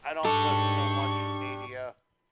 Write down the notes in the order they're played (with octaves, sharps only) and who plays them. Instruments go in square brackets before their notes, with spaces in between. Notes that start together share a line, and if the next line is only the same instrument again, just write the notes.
[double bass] G#2 [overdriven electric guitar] D4 G4 [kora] A4 [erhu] C#6